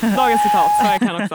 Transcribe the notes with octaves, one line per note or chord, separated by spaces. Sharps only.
G#5